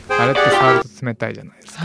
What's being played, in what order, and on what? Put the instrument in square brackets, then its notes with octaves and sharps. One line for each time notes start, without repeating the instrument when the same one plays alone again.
[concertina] G#4 C5 G5
[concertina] G4 G#4 F#5 [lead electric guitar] D5
[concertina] F4 [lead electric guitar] G4 G5
[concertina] E4 A#4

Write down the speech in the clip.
あれって触ると冷たいじゃないですか。